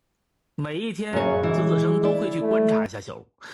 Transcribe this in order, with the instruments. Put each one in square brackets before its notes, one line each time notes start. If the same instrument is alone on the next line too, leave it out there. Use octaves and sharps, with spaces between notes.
[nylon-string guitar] F#2 C#5 [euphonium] C#3
[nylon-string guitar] E3 [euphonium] G#3
[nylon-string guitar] E4 D5
[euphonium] A3